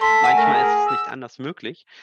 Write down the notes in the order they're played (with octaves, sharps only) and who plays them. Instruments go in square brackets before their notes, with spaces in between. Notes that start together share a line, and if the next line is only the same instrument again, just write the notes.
[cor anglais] A4 [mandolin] C6 [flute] B6
[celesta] F#5 [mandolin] G#5 A5 E6
[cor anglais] A3 [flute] A#4
[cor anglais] G#4
[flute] E6